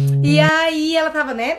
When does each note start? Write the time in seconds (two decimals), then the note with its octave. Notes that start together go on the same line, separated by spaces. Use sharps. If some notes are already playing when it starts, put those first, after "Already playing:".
Already playing: C#3
0.28 D#3